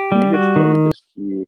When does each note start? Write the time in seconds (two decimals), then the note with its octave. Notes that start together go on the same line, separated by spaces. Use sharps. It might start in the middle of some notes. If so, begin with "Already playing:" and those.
Already playing: G4
0.12 G3
0.34 F#4
0.56 D#3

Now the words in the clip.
лидерство, лидерские